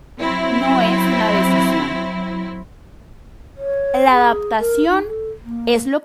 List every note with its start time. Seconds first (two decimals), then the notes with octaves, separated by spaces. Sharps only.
0.19 F#3 C4 E4
3.57 C#5
4.11 G#4
4.59 A#4
4.88 D#4
5.07 A4
5.44 A#3